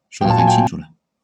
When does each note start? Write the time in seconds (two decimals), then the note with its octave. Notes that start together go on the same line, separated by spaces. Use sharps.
0.21 A#2 F#3 G5
0.30 A5
0.38 G#5
0.47 G5